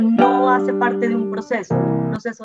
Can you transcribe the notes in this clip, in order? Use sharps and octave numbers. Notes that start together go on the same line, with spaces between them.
G3 D4 F5 G5
C2 E3 A#3